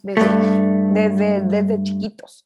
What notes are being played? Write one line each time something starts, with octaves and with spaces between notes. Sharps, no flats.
G2 A3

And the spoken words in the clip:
Desde desde, desde chiquitos.